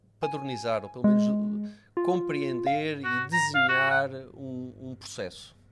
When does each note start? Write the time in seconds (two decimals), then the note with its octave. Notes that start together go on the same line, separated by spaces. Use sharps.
0.23 G#5
1.04 G#3
1.97 F4
2.67 F5
3.04 F#4
3.33 A#5
3.54 F5
3.69 F#4
3.91 F#5